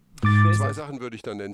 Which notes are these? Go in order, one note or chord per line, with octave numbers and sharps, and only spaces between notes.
G#2 D6 A6